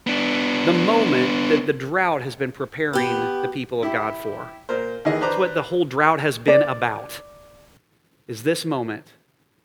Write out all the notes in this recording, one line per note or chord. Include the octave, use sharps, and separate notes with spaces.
B3 D4
B3 G4
E4 G4
A#2 A#4 C5
D#2 D#3 E3 G#4 D#5
D4 B4 C5 A#5 D6
D5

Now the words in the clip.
the moment that the drought has been preparing the people of God for. It's what the whole drought has been about. Is this moment